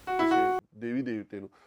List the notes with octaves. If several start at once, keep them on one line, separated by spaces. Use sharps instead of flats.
F#4
E4
F#4